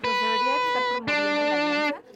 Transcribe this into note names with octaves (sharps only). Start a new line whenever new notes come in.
B4
D4